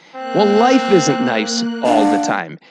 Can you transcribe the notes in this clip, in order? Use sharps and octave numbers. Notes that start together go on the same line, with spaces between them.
A#3 C4 F#6
D4 F5 F#5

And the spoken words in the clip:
Well, life isn't nice all the time.